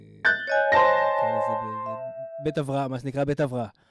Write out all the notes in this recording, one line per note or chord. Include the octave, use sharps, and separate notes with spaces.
F#6 G6 A6
C#5 D#5 G#5
C5 A5 A#6
E5